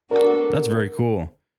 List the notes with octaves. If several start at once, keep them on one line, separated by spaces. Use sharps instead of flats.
B3 D4 F#4 A4 A#4